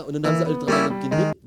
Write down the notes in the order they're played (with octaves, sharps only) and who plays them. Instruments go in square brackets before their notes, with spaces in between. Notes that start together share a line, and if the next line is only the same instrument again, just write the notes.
[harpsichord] E3 [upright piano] A#3
[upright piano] B3
[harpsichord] G3 C#4 E4 [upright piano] A#3
[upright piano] G3
[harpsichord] D#3 [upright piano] G#3